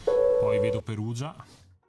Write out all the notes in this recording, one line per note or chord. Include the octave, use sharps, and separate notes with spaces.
A4 B4 C#5